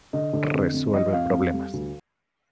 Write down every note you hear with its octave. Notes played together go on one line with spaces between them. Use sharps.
D3 D#5
D3
F2
F2
F3 D#5
F2 F5
F2
G3
D2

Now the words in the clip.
resuelve problemas.